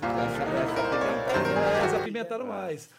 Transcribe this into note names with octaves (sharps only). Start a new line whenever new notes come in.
C2 A#2 G3 C4 F4
A#4
A4
D#4
E4
E4
A#4
C5
D5
C#5
G2 D#3 F#3 C5
A#4
G#4
G#4
G4
F#4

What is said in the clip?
de Essa, essa apimentaram mais. É, eles briga. apimentaram mais.